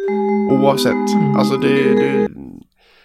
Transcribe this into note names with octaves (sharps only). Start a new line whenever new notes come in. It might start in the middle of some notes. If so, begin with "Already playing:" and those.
Already playing: G4
G#3
G#3
D#4
B3
G#3
G#3
D#4
B3
G#3 G#4 A#4
G#3 G#4 A#4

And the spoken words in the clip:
Oavsett. Mm. Alltså det, det